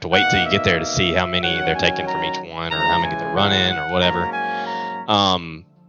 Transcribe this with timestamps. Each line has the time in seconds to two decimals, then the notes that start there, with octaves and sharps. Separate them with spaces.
0.11 B2 A#3 D#4 F#5
0.44 E5
0.76 E5
1.41 D#3 F#3 C#4 F#5
1.74 G#5
2.06 A#5
2.71 C#3 E3 G#3 A#5
3.03 G#5
3.36 F#5
3.68 F#5
4.01 G#2 F#3 A#3 C#4 A#5
4.33 G#5
4.66 A#5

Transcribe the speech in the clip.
to wait till you get there to see how many they're taking from each one, or how many they're running, or whatever. Um,